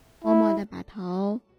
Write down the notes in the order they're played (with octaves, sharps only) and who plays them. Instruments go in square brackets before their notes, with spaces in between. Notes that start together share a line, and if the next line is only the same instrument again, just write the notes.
[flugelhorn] E4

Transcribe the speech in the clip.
默默地把头